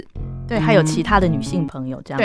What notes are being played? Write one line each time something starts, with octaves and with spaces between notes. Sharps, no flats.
F1
D#3
A#3
G#1
A2
C#3